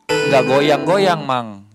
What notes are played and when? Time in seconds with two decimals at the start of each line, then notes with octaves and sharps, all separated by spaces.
0.09 D#3 A4 B4
0.28 G#3
0.46 C4
0.64 E4
0.83 D#3
1.01 G#3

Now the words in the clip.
nggak goyang-goyang mang.